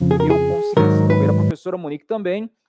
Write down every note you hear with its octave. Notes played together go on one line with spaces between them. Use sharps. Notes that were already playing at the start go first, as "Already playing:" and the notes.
Already playing: F2 C#3 F3
G#4
A#4
G#4
G#2 D#3 F#3 A#4
B4